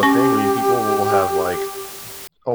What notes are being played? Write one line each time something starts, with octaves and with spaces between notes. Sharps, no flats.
C#4 G4 C#6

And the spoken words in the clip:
a thing. I mean, people will have like a